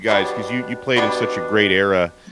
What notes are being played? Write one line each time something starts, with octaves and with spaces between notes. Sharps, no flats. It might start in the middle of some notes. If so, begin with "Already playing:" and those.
B2 G3 B3 D4
B2 G3 B3 D4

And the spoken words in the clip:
guys, because you you played in such a great era